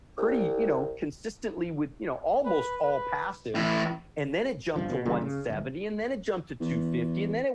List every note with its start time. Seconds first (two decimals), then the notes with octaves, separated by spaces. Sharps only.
0.18 C2
2.45 B4
2.83 B4
3.55 A2 E3 E4
4.76 G1 G2 F3
4.90 B2
5.05 A#2 C#3 E3 G3
5.21 C#3
5.50 D1 G1
6.60 E2